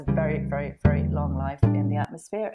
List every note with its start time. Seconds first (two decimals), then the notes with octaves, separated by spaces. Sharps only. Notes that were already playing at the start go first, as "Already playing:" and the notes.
0.07 C#2 C#3 E3 G3
0.84 E2 D3 G3 A#3
1.62 A2 G3 D4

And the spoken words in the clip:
a very, very, very long life in the atmosphere